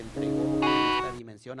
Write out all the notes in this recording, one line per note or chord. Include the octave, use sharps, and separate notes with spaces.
C#3 D#4
F#4 G#4 B4